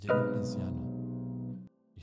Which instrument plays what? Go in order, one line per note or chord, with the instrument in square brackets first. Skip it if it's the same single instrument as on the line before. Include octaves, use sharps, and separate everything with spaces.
[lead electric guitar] B1 [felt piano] G#2 C3 [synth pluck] B4 D#5 F6